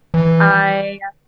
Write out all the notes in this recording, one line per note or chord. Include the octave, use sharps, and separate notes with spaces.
E3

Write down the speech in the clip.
I